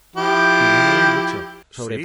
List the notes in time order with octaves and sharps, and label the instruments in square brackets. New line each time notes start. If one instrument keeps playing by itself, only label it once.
[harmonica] F3 E4 G4